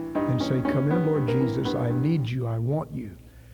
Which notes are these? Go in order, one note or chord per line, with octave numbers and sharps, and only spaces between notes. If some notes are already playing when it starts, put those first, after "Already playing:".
Already playing: G2 E3
G2 D#4
E3 C#4
G2 C#4
G2 B3
G2
A#3
E3
G2 B3
G2